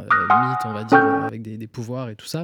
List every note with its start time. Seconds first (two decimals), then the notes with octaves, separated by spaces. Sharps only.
0.11 D6 D#6 F6 F#6 A#6
0.30 F#5 G#5 C6 D#6 F6
0.92 C#4 A4 G5 C#6 F6 G6